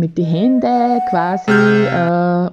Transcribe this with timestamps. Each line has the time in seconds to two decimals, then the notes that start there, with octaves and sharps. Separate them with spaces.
0.20 D#5
0.69 F#5
1.48 C3 G5 F6 G6
1.82 F5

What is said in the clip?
mit den Händen quasi äh,